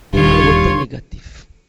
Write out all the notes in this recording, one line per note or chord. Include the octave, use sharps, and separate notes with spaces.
D#1 G2 D#3 F4 C#5